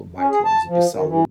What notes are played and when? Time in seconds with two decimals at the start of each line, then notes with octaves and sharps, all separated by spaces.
0.17 C#4
0.29 G#4
0.45 A5
0.67 F3
0.93 D#3
1.07 E3